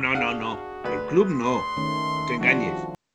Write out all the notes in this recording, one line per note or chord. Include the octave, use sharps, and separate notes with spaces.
D4 F#4 G#4 F5 F#5
D2 B4
C6
D#3 A3 C#4
F3 G3 D4 F#4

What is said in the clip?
No, no, no, no. El club no. No te engañes.